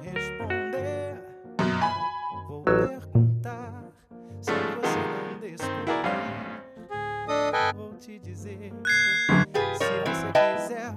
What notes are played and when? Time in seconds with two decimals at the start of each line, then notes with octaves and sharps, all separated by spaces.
0.16 A#4
0.50 F#4
1.59 F#2 B2
1.82 G#5 B5
2.67 A1 F#3 E6
3.15 A#2
4.47 G#2 C#3 F3 G3 A3
4.83 C3 D#3 F3 G#3 A#3 B3
5.60 D#3 C4
5.87 E4 F#4 G#4 A#4 D5
6.03 A1 G2 D4 C5 F5
6.89 G#4
7.28 D4 A4 D#5 D#6
7.53 A4 B4 D#5 G5 G#5
8.85 F#6 G#6 C7
9.29 G1 F#2
9.54 F4 G4 G#4 B4
9.80 F3 G3 A#4 C#5
10.05 E3 F#3 C4
10.35 E4 B4 D#5 E5 G5 A5